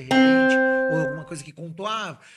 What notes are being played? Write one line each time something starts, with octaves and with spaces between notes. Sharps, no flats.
C4